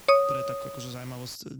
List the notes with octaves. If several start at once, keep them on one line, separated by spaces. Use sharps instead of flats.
C#5 D#6